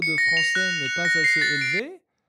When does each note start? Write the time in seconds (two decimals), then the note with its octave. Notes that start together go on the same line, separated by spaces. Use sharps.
0.02 C#7
0.18 A#6
0.37 F7
0.55 F#6
0.86 F7
1.05 A#6
1.24 C7
1.41 A6
1.61 D7